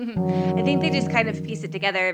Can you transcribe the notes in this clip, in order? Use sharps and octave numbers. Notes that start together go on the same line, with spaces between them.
F#2 D#3 F3 F#3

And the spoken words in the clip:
I think they just kind of piece it together